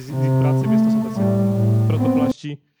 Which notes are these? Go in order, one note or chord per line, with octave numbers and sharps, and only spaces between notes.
C3
A3
A2 G3
A2
B3 C4